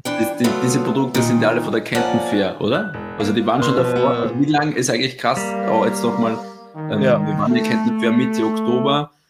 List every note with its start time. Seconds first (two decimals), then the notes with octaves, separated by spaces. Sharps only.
0.05 E3 D4 G5
0.44 F#3 A3 B3 F4
1.14 A#2 D#3
1.95 F3 A#3 C#4 D5 F#5 A5
2.75 F#6
2.94 E1
3.20 A#3
3.62 C6
3.77 F3
3.96 B3
4.22 A#2
5.37 G3 A#3
6.75 D#3
7.49 A3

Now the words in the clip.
die, die, diese Produkte sind ja alle von der Kenton Fair, oder? Also die waren schon äh, davor. Also wie lange ist eigentlich krass? Oh, jetzt doch mal. Ähm, ja. Wir waren die Kenton Fair Mitte Oktober.